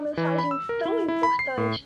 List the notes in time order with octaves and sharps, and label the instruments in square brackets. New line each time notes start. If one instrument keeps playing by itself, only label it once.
[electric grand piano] E3
B5
E6
A#4
E4
E4
B5
C7
A2